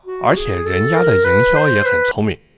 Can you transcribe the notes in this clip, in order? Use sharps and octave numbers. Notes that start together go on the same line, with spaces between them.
F#4
G#4
A4
A#4
B4
C5
B4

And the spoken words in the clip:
而且人家的营销也很聪明。